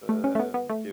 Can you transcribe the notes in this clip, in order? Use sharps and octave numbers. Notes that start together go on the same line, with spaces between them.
A3
C#4
A3
B3
B3
A3